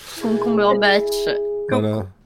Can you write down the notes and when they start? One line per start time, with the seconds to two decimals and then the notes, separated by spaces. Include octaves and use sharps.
0.18 B2 A#3 E4 G#4